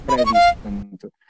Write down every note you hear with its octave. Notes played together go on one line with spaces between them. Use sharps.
B5
D#5
C#6
F5